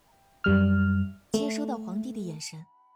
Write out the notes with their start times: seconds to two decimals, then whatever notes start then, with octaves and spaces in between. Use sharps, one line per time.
0.44 F#2 G3 F6
1.34 A3